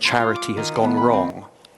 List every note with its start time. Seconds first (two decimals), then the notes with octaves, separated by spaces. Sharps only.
0.05 C6
0.20 F4
0.36 D6
0.57 D#3
0.83 B3
0.97 B5
1.13 C4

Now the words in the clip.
charity has gone wrong.